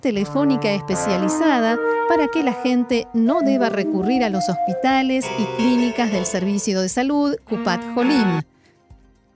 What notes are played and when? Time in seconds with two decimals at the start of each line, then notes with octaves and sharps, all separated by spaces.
0.14 D3
0.89 F2
1.20 D#4
1.71 A#4
2.36 B3
3.27 E5
3.43 G#3
3.59 G4
3.83 D#4
4.01 F#5
4.32 F5
4.49 F5
4.68 C5
5.23 C3 F#4 G#4 A#4 B4
5.59 C#4 A#4 C5 C#5 C6
5.78 A4 C#5 E5
5.95 D4 A4
6.11 F3 A3 B3
7.48 A#3
7.99 F#3 A#4 F#5 G#5 A5